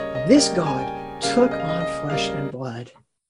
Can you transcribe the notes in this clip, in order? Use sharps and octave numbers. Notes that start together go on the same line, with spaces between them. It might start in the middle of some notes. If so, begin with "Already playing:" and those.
Already playing: C#3 G3 A#3 C#5 D#5
D#5
C#3 G3 A#3 G5
G#5
G5
C#3 G3 A#3 F5
D#5
F5
D#5
D#5
C#3 G3 A#3 F5